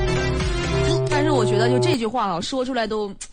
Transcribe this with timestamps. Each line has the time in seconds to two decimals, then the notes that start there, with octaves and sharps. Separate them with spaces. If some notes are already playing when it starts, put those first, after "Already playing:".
Already playing: B2
0.71 C3
1.09 B2